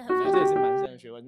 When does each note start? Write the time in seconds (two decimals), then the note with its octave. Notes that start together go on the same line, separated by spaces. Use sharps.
0.09 F#4
0.25 G4
0.34 F#4
0.41 G4
0.56 G4